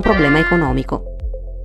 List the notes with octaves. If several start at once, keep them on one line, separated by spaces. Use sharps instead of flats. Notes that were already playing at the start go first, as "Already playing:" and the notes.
G4
D5
F4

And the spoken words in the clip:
problema economico.